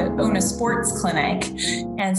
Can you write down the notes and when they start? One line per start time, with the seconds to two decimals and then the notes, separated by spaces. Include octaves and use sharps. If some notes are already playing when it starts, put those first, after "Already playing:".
Already playing: D2 C#3 E3 G#3 B3
0.18 C#3 E3 G#3 B3
0.42 C#2
0.66 C#3 F#3 A3
0.90 C#2
1.15 C#3 F#3 A3
1.39 C2
1.63 A#2 F3